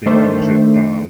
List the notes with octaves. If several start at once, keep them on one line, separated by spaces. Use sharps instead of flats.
D#3 A3 D4 C5